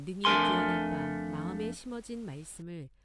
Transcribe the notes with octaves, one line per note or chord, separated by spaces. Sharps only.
F2 A3 D4 A#4 G#5 C6